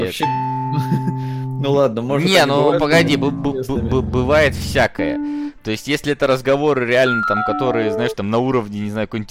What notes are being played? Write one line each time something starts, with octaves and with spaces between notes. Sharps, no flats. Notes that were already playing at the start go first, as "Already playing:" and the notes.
C3 A5
D3
A1
C2 F2 A3
D4
F6
E6
F#5
D4
E5
A4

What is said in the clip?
Вообще... Ну ладно, может... не, ну погоди, бывает всякое. То есть, если это разговоры реально там, которые, знаешь, там на уровне, не знаю, какой-нибудь